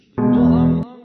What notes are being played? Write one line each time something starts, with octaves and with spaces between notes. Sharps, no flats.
B2 G#3
E2
B2